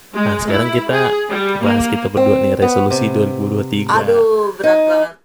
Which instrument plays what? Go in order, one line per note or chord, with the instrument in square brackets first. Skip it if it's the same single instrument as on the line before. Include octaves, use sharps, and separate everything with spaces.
[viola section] G#3
E4
G#4
G3
A#3
[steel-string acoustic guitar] C4
B3
C3
D#4